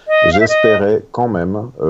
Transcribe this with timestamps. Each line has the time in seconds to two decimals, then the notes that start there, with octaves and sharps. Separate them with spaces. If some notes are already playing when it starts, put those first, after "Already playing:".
0.08 D#5
0.33 F5
0.40 E5
0.48 D#5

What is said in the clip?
j'espérais quand même,